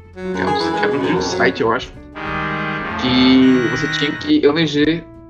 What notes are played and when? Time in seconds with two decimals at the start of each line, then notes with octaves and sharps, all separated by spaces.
0.16 F#3
0.34 F#2
0.47 G#4
0.60 E3
0.73 G#3
0.90 B2
1.03 F#2
1.16 F2
1.32 F#3
2.15 D#3 G3 G#3
2.82 D#2 A2 F3
3.42 D#3 E3 F#6 A#6